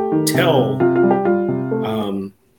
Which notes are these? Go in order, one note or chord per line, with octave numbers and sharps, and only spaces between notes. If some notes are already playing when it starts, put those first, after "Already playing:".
Already playing: A3 G4
D#3
C3
C3
C3 F4
F4
G3
G4
G3 F4
C3
A3